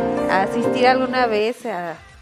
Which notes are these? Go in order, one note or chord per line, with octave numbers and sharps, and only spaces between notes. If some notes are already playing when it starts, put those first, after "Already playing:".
Already playing: D2 C3 F3 A#3 A#4 C5
D5
A#4
A#4
C3 G3 A#3 D4 C5
C5
C5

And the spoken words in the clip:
asistir alguna vez a